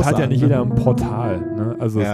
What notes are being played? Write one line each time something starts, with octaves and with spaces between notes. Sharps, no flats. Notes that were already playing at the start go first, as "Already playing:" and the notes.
A#2
B2
D3
G#3
A#3
B3
F4
E4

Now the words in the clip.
Es hat ja nicht ne? jeder ein Portal. Ne? Also Ja.